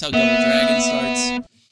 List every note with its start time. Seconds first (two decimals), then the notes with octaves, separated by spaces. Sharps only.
0.13 A#3 B3 E5